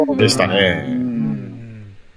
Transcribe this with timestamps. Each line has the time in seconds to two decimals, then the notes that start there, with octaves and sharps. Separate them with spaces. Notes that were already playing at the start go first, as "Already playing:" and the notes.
0.19 A#2
0.30 C3
0.41 G2
0.53 F#2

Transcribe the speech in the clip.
でしたね。うん、本